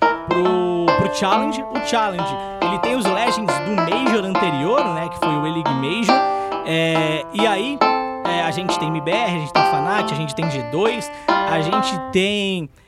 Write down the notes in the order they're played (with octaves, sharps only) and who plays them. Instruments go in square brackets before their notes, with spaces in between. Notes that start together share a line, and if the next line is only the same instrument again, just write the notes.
[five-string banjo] E3 A#4
C5
A3
D4 C5
A3
D4
G3
F3 C5
D5
F3 D5
C5
D4 F4
E4
E3
F4
F3 F4
F3
F3
A#3
D4 G4
E3
E3
E3
C4 A4
G3
F3
F3
F3 G4
A3
D4
D4
G3 F4
C4